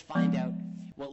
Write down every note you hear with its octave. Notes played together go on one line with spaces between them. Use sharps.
F3 G#3 B3